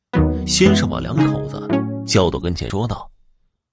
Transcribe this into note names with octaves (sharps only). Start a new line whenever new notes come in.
D#2 D#3 F#3 B3
F#2 E3 G#3 B3
C#3 G#3 D#4 G#4
A2 F#3 C#4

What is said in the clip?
先生把两口子叫到跟前，说道